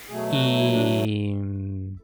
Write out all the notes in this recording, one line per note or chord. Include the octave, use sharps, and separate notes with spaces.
B2 F#3 A3 G#4
F#4
E4
D4